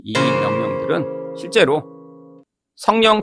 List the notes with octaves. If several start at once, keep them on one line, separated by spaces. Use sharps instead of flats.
C#3 E3 A#3 C5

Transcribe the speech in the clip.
이 명령들은 실제로 성령